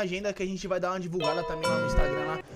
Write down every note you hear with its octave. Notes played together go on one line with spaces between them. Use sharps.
A#4 E5 B5
A#2 F#3 C5 B5 F6
F#4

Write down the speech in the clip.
agenda que a gente vai dar uma divulgada também lá no Instagram lá.